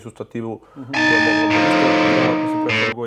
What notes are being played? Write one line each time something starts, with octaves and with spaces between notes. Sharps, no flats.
D#4 G#5 A5
A2 F3
A2